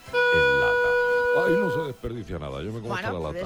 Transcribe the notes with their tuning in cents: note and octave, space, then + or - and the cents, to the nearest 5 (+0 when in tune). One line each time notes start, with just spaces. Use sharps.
B4 -20